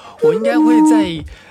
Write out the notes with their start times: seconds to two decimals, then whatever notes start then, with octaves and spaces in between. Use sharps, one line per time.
0.22 A#4
0.32 A4
0.43 C#5
0.53 D#4